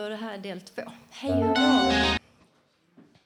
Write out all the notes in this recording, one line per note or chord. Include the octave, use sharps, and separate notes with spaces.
F#2
A4
C4 F#5
D#2
G#3
D#4